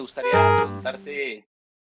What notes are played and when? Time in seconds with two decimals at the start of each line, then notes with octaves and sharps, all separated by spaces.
0.23 B4
0.32 G2 G#4 A#4
0.58 G2